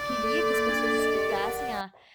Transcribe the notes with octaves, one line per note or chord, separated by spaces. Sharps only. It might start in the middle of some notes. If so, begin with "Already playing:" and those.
Already playing: D5
A#3
A4
A#3
A#3
D4
A4
D#5
G4
A#4
F#5
F#5